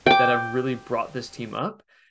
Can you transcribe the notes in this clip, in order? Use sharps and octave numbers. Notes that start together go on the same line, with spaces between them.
G5 D6